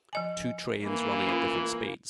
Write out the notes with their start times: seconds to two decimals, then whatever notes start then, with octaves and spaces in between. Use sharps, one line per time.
0.13 F3 D#5 G#5
0.84 E3 A#3
1.27 C#4 F4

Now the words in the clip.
two trains running at different speeds.